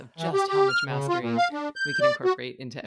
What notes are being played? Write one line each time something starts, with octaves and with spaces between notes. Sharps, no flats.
E3
G4
G4
F6
C#3
F4
A#2
F5
D4
G6
D5
F#4